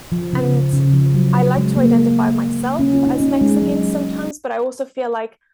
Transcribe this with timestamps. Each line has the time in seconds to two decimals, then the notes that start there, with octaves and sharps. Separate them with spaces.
0.12 F3
0.33 C#3
0.73 C#3
0.93 F3
1.14 F#3
1.56 G#3
1.77 A#3
2.79 C#4
2.93 F4
3.07 D#4
3.20 C#4
3.41 G#3
3.62 F#3